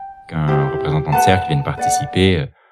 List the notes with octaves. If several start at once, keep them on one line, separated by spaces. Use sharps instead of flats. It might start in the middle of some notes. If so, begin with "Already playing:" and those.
Already playing: G5
E4 G4 C5
B4 F#5 A5
B4 D5 F#5